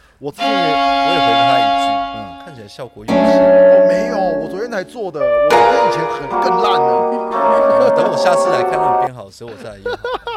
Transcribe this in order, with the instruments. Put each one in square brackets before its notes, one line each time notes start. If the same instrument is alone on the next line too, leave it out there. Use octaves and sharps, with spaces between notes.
[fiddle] C#4 F5
[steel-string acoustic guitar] F#3 A3 C#4 D4
[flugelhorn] D5
[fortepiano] F4 G#4 B4 [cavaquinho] A#4 A#5 [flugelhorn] D5
[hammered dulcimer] G3 A#3 F#4 A#4
D#5
A3 A#3 C#4 D#4
C3 C#5
F#4 A4 D5 F5
D#4